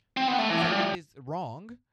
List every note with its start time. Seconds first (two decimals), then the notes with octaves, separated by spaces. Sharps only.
0.17 C4
0.28 B3
0.38 A3
0.50 E3
0.61 F3
0.72 G3